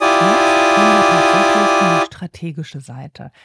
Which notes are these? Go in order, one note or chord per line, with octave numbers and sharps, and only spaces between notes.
E4 F4 G4 D5 G#5 D#6